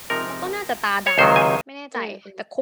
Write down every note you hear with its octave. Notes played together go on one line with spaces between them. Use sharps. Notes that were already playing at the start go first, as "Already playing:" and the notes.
C3 F3 G#3 D#4 A#4
C#5
C#2 C3 D#3 F#3 C5
G#5